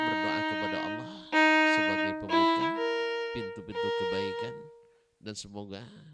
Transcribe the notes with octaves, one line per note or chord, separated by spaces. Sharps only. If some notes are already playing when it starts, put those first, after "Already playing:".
Already playing: D#4
D#4
E4
A#4
A#4